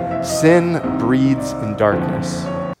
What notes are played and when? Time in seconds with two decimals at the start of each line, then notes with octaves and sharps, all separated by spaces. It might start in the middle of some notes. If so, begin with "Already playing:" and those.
Already playing: F#1 F2 C3 E3 F5
0.11 E5
0.30 D#5
0.83 C2 C3 D#3
1.38 D5
1.92 F#1 F2 D3 F3
2.46 C#5